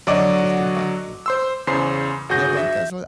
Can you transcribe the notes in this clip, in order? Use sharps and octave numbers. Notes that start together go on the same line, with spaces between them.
D3 F#3 F#4 D5 D#5 D6
C5 C6 E6
E2 C#3 C5 C6 C7
G1 F#4 G#4 G6 A#6
E5